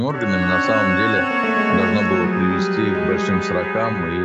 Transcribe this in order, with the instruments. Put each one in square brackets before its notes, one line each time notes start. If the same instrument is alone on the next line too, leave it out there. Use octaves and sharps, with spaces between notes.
[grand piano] D4 [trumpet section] F#4 A4 C#5 F#5
[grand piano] D4
C#4
C4
C4
A#3
A3
G#3
A3
F3
[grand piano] F#3 [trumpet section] B3 D#4 G#4
[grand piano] G3
F#3
G#3
G3